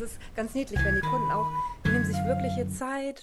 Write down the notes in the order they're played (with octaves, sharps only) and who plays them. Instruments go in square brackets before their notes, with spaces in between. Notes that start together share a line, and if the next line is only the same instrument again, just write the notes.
[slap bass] C2 E3 [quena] G#6
[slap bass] D#3 [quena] B5
[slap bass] F#2 D3 E3 [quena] G#6
[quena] F5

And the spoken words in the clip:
ist ganz niedlich, wenn die Kunden auch, die nehmen sich wirkliche Zeit